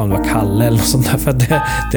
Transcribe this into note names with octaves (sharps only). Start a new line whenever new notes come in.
A#3 D4 D#4
G#5 A5 D#6 G6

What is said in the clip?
om det var Kalle eller något sånt där, för det, det